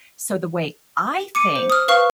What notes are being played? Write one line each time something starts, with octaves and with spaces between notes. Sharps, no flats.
D6 C#7 D#7
C5
D#6 F6
B4 F5 C#6 F6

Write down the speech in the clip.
So the way I think